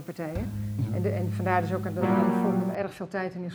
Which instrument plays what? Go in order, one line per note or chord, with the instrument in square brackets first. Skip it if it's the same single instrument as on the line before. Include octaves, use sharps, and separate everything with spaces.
[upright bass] G#2
[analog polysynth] A#2 F#3 G3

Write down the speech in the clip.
partijen. Ja. En, de, en vandaar dus ook dat aan de voorkant erg veel tijd in is